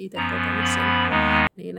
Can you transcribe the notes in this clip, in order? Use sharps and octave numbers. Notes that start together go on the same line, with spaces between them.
F#2 F3 B3 A#5
B5
D#2 D#3 G#3 B3 D#4